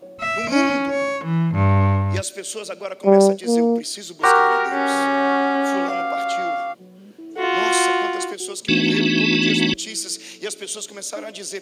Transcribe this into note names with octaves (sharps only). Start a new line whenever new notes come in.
E5
C#4
C#5
E3
G2
G3
A#3
F#4 G4 A#4
C#4
F5
F4 F#4
E3 A3 B3 D4 D#4 F#4